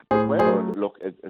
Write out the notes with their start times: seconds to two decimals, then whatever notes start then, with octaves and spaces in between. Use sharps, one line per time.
0.11 A2 G#4 C5
0.39 F#3 A3 G#4 C5